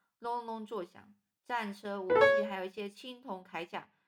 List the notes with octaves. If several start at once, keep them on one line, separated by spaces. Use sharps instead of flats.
B4
A4
C#5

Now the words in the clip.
隆隆作响。战车、武器，还有一些青铜铠甲，